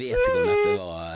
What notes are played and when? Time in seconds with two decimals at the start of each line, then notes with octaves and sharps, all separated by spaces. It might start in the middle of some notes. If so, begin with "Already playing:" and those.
0.10 A4
0.13 B4
0.24 C5
0.34 B4
0.45 G#4